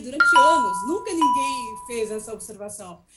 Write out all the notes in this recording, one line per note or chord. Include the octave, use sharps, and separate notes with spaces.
F6
B5
B5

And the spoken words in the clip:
durante anos, nunca ninguém fez essa observação.